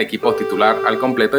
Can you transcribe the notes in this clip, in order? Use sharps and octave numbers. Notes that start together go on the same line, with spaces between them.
G4 A4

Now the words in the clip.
equipo titular al completo